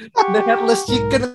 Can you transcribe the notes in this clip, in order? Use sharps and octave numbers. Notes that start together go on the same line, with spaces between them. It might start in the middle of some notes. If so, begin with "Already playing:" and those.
G4 F#5 G#5 C#6
B1 G#2 A#4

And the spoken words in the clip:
the headless chicken